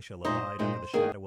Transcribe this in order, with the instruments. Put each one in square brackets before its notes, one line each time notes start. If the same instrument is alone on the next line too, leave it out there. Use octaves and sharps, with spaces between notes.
[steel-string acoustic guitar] A#2 G#3 D#4 [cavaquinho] C5 D#5
[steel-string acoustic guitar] A#2 G#3 D#4 [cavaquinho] C5
[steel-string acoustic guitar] D#3 A#3 D#4 [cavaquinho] G#4